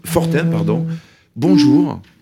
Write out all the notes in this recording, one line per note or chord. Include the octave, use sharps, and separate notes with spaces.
E3
D4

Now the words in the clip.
Fortin, pardon. Bonjour.